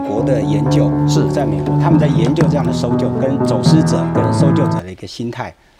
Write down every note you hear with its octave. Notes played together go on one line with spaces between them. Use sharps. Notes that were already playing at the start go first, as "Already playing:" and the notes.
Already playing: C#4
D2
D3
D2
D3
F#3
D2
D3
E2
E2
E2
B2
B2
A3
B2
E2
E4
A2
E3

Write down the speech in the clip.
国的研究，是在美国他们在研究这样的搜救跟走失者跟搜救者的一个心态，